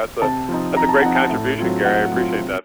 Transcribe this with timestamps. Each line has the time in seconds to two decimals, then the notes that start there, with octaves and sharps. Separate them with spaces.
0.22 C3 A5
0.49 F3 C4 D#4
0.76 C3 A#5
0.89 A5
1.02 F3 C4 D#4 F#5
1.15 A5
1.30 A2
1.58 F#3 C4 F4
1.85 A2 F#5
2.12 F#3 C4 F4
2.39 C3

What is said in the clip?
That's a that's a great contribution, Gary. I appreciate that.